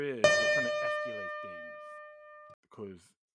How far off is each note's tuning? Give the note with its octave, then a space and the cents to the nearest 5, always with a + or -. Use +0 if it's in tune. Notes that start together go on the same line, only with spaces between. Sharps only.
D5 +35